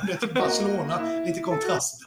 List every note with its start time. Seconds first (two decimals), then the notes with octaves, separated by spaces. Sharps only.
0.39 A#3 F#4 A#4 D#5
0.99 E4
1.51 A4
1.64 F#4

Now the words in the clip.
om det är till Barcelona, lite kontraster.